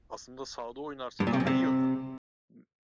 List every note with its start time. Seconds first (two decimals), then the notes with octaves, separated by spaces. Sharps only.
1.20 G2
1.27 A#2
1.33 C3
1.40 F#2
1.47 C3